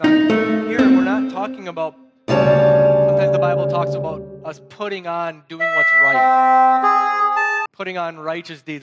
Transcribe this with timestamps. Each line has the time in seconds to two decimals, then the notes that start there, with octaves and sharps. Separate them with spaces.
0.04 D#4
0.30 A3
0.79 C4
2.28 D2 C#3 G3 C#5 A5
5.60 E5
6.13 C4
6.83 G#4
7.36 A5